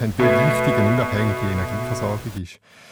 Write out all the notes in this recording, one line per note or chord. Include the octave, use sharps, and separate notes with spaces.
B2 A3 G#6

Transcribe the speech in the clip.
haben, wie wichtig eine unabhängige Energieversorgung ist.